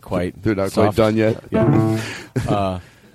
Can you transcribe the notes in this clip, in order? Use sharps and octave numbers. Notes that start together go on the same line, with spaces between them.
A3
A#2
D3
A2